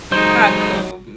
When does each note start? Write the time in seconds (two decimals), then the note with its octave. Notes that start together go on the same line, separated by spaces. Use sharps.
0.12 F#3 G#3 D#4 C5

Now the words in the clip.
Как э,